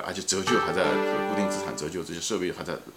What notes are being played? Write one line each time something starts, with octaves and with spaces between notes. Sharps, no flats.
G4 A4
G3 D4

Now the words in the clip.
而且折旧还在固定资产折旧，这些设备还在